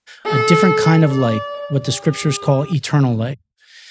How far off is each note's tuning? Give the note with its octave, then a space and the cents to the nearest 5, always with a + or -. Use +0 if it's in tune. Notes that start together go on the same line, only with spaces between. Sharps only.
A4 -25
D5 -30
G4 +45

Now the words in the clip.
a different kind of light, what the scriptures call eternal light.